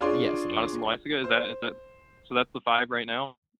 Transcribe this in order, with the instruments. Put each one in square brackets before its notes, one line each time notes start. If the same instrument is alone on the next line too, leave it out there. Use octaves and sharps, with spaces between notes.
[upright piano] D4 F4 G#4 C#5 D5 C6
C5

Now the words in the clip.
Yes, Jonathan Loaisiga. Loaisiga? Is that is that so that's the five right now?